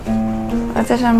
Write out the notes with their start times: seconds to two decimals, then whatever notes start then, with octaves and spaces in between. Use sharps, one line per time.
0.06 A2
0.51 A#3
0.76 C5